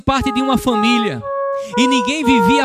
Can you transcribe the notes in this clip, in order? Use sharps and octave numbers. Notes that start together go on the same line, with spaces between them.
G#4
G#4
C#5
B4
A#4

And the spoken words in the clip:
parte de uma família e ninguém vivia